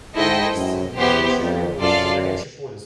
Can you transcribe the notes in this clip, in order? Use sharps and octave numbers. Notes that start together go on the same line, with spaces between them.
G#2 E4 A4 C5 D#5 G5
F#2
E2 B3 E4 G4 C5
F2
F#2 F4 A4 D5 F5